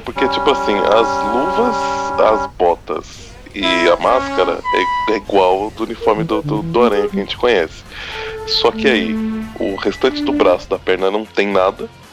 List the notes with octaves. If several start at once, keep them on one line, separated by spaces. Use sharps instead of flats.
G3 C#4
E4
C#4
B5
A#4
E3
B4
D3
E3
A#3
G#4
G3
A4
A3
B6
D4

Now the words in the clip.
Porque, tipo assim, as luvas, as botas e a máscara é, é igual do uniforme do, do, do Aranha que a gente conhece. Só que aí, o restante do braço da perna não tem nada.